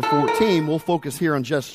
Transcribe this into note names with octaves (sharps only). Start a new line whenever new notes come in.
A4
A#4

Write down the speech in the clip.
14. We'll focus here on just